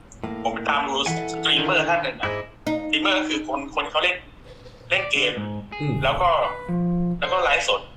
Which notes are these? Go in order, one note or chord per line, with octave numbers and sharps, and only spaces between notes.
A2 A#3
E3 A4 E5 F#5 G#5
D3 D#3
G#2 E4 G#4 D#5 D6
D#4
D5
D3
G#2
G#4
C6
B4
F3
C5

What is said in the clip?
ผมไปตามดูสตรีมเมอร์ท่านหนึ่งอะสตรีมเมอร์ก็คือคนคนที่เขาเล่นเล่นเกมอืมแล้วก็แล้วก็ไลฟ์สด